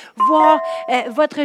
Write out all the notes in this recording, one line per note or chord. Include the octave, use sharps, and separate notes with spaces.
C6
E5 F#5